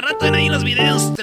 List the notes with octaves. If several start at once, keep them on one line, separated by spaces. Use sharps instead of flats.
A4
F#2 D3 G3 D4 F#4 G4 A#4
D3 A3 D4 F#4 A4
G4